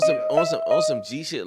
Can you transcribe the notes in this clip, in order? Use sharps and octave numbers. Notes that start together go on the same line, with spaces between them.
D#5
E5
D#5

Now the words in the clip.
some, the- on some, on some G shit,